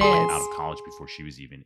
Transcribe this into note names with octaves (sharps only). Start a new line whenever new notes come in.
G#4 G#5 C6